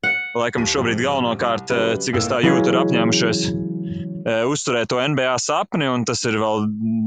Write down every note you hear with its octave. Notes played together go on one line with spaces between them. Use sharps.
F#5
D#2 F4 D#7
G#2 C3 F3 G3
C2
C#3 F#3 G3 B4 D#5
C#2 A2 A#3 E6
C#3 E3 F#3 G#3 C#4